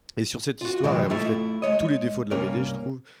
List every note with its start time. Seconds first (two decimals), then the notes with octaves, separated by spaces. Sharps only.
0.61 F4 F#4
0.83 G2 C3 E3 F#3 G#3
1.10 A3 E4 F4 A4 E5 F5
1.62 G#3 C#5 D#5
2.30 C2 G2 A#3 C#4 A#4